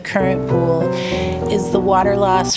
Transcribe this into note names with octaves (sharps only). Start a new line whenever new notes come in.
C2 A4
C3 B4
F#3 C5
E1 C#5
E2 A#4
B1 F#4
B1 F#4
B2 G4